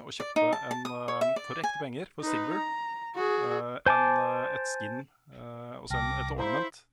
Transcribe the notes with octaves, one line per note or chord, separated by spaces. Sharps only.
D5
D#4
A5
A5
D#6
C#5
E5
D5
G#5
D#4 B4
A#5
F#4 G#4
C5 G#5 A5 D6
C2 G5 A5 D6 F6 A#6
E4 C5 E5 F5 A#5 B6